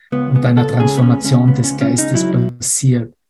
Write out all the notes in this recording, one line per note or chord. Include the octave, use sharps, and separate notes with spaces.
C#2 B3
C#2 B3
C#2 A4
C#3 G#4
B3
C#2 C#4
C#2 C#4
C#2 B3
C#4
C#2
C#4
C#2
D#4
F#3 E4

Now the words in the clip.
und deiner Transformation des Geistes passiert,